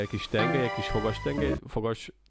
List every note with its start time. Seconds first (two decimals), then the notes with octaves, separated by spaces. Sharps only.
0.04 D6
0.39 E3 F4 G4 D5 F5
0.64 B5
0.90 G#1
1.38 D#1 C#2 G#3 D#4 C#5